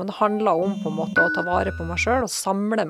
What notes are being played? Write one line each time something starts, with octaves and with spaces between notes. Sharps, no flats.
G5
F#3 G#3
D#4 F#6
E2